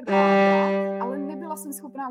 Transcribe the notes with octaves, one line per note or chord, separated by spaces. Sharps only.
G3